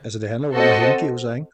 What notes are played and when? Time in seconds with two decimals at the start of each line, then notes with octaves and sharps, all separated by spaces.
0.54 C4 F#4 A4 C5 D#5